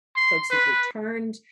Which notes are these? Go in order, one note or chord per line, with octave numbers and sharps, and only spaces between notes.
C6
B4